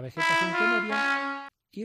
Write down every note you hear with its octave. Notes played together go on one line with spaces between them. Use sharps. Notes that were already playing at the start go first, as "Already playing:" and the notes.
E4
F4
C#4